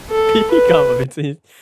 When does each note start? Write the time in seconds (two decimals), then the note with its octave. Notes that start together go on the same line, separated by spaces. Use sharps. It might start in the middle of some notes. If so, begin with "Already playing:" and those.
0.10 A4
0.52 B4